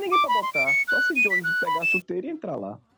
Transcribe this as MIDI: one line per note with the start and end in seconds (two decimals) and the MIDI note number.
0.12 0.26 86
0.28 0.40 83
0.42 0.50 84
0.54 0.66 98
0.66 0.82 97
0.88 1.10 90
1.16 1.27 99
1.30 1.39 95
1.44 1.66 90
1.66 1.78 83
1.82 1.97 100